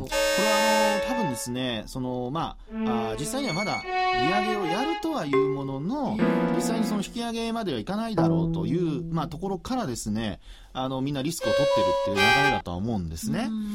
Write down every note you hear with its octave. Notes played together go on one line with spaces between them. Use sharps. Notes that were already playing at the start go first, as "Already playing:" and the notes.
D#4 A4 C#5 A5
A3
C#7
F#4
G#4
G4
F3 A#3 B3 C#4 E4 B4
E3
C5 C#5
B5
G4 G#4 G5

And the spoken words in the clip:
うん、これはあの、多分ですね、その、まあ、あ実際にはまだ利上げをやるとはいうものの、えー、実際にその引き上げまではいかないだろうという、まあ、ところからですね、あの、みんなリスクを取ってるっていう流れだとは思うんですね。